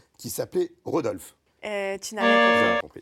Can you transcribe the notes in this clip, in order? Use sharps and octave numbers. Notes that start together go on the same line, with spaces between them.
A#3 C#5 D5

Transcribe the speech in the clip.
qui s'appelait Rodolphe. Euh, tu n'as rien compris. J'ai rien compris.